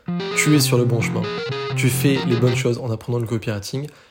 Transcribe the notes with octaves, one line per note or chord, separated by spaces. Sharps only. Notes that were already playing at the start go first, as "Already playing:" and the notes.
F3
G4
F3 G#4
C3
C3
F3
F3 G#4
A#4
C3
G#4
C3
F3
F3 A#4
G#4
C3
G4